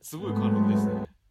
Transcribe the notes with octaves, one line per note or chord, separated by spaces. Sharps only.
G#2 F#3 G#3 A3 B3 C4